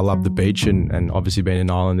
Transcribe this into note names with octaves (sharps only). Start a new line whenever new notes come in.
F#3
G1 D2 A2 D3